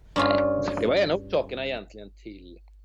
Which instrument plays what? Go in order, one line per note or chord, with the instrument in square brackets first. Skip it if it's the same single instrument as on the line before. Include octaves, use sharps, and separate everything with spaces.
[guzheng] G2 C#4 F4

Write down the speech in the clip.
Nej, det var en av orsakerna egentligen till,